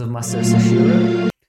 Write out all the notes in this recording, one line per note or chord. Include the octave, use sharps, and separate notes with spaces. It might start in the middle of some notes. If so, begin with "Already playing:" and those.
A#2 F#3 A3 F4 F5
F4 F5